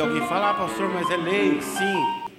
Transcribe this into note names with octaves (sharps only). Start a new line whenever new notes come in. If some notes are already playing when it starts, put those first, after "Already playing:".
A#3
F4
C#5
A2
F3
C6
F2
D3
C#2
G5
A#5